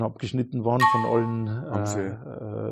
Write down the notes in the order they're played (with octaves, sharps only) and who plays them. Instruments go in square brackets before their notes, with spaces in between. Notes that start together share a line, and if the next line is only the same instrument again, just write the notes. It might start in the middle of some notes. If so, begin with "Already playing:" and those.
[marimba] A5 C#6 A#6